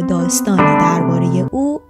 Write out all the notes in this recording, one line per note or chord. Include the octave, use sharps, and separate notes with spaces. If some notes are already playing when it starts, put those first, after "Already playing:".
Already playing: C4
B3
D3 G3 A3 D4
C3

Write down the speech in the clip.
داستانی درباره او